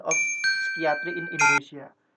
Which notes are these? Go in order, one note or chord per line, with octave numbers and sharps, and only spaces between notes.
D7
G6
A5 F6 C7 D7 D#7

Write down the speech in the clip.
of Psychiatry in Indonesia.